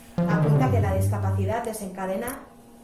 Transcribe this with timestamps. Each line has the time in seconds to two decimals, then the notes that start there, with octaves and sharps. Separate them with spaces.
0.18 F3
0.30 D#3
0.42 D3
0.55 C3
0.68 G2
0.80 F2
0.93 G2
1.06 G#2
1.18 G2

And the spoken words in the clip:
apunta que la discapacidad desencadena